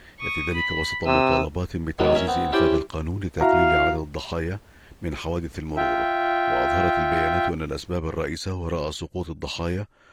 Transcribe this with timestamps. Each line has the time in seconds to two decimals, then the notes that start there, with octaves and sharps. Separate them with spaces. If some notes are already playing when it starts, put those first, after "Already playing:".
0.20 C#6 D#6
0.54 B5
1.06 C3 D#6 E6
1.99 F#2 B2 D#3 F#3 G#3 B3
2.15 C#4 A#4 E5 G#5
2.28 B3 C4
2.52 C#4 E4 G4 C5 D5 G5
3.41 E4 F#4 F5 A#5
5.77 F4 E5 G5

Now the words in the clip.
يأتي ذلك وسط مطالبات بتعزيز إنفاذ القانون لتقليل عدد الضحايا من حوادث المرور. وأظهرت البيانات أن الأسباب الرئيسة وراء سقوط الضحايا